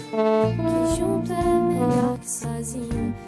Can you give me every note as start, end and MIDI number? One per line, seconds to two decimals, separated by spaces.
0.14 0.46 57
0.59 0.96 64
0.97 1.19 64
1.33 1.70 65
1.77 2.12 59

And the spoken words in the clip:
Que junto é melhor que sozinho.